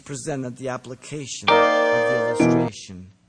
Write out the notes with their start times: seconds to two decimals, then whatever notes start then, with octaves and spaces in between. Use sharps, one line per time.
1.48 A#3 D#4 A#4 C5 D5 G5 D6
2.40 B2 E3 D7